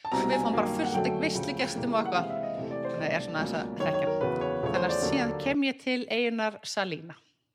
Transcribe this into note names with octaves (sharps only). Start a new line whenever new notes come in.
A5
C2 B2 G3 C4 A#5
G#5
G2 D#3 F#3 A#3
F#5
F#2 D3 F#3 A3 G5
D2 C#3 F3
C#3 E3 G3 A#3
F#5
C3 E3 G#3 C4 E4 F5
E5
D#5
C3 E3 A3
D5
C5
C2 B2 F#3 A3 D4 D5
C#2 B2 F#3 A#3 C#4
F#2 D#3 F#3 C#5
C#5
A#4
E2 C#3 F#3 B4
C#5
E2 C#3 F3 A3 C#5
C5
D5
D#2 D3 F#3 A#3